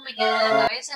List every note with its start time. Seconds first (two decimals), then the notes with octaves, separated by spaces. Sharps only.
0.19 A3 F#5
0.30 F5
0.40 E5
0.50 C#3 F5